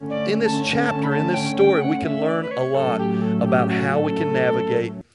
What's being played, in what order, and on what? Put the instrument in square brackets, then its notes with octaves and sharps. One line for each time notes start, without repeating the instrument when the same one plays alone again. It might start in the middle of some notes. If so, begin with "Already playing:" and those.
Already playing: [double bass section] D3 A3 C#4
[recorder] D5
A5
A5
B5
A5
G5
G5
F#5
E5
D5
B4
C#5
[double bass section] A2 F#3 A3 C#4 [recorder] A4
[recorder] G4
A4
G4
F#4
A4